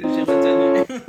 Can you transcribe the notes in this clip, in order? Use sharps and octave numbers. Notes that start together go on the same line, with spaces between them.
C4 D#4
C#4 F4 A4 C#5